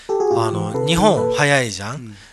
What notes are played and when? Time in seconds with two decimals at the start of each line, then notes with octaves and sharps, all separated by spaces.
0.09 G4 A4
0.20 F#4 G#4
0.31 A2 F4 G4
0.52 E3
0.74 C3 A4 B4
0.96 D#3
1.17 A#2 A4 B4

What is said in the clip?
あの日本早いじゃん、